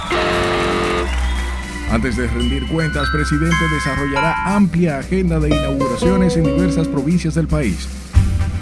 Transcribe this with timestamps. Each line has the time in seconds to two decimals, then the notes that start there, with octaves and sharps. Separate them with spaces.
0.12 F4 G4 A4 D#5
2.40 F#7
2.79 F#6
3.00 E6 G6
3.51 C6 G#6 C7 C#7 G7
3.85 A#6
4.16 A5 B5 F6 D7
5.51 D#5
5.80 C5
6.02 B3
6.44 C#4